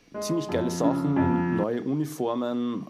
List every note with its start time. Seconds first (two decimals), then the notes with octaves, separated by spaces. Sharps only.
0.14 G#3
0.49 F2
0.83 C#3
1.16 F2